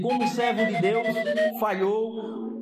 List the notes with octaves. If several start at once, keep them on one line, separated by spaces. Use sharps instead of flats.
G#5
G#5
F#5
E5
F5
F5
F5
E5
E5
D5
D#5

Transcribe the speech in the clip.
como servo de Deus, falhou.